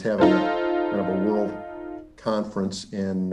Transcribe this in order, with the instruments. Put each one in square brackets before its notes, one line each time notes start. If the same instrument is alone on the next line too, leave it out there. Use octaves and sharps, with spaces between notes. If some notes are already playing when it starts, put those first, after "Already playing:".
[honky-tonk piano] D#4 F4 A4 C5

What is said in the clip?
having a kind of a world conference, and